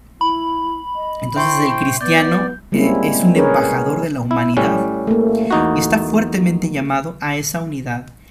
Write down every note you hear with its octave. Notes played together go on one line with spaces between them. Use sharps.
E4 B5
D#5
E4 C5 E5 G5 C6 C#6
B3 D5 G6
G3 G#3 A#3 C4 C#4 E4
C#4 G#4 A#4 B4 C#5
E4
A2 G3 C#4
A3 A#3
E2 D#4 F#4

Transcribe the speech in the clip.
Entonces el cristiano eh, es un embajador de la humanidad y está fuertemente llamado a esa unidad